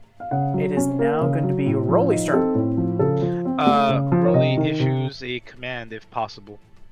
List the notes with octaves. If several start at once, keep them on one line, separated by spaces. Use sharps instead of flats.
F5
C#3 F#5
F#3
C#4
A#3
C#3
F#3
A2
F3
D#4
C4 A4
A2
F3
C#3 A4
F3
C4
A3
C#3
F3
C#5
C3 D#5
D#3
C3